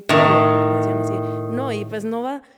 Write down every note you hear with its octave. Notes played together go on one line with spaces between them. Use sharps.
A2 D#3